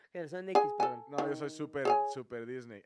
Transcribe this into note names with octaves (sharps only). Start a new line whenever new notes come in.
G#4 G#5
A4 G#5
D#3
G#4 C#5 G#5